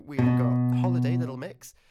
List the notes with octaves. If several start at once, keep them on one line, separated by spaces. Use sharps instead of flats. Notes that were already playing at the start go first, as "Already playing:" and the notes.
B2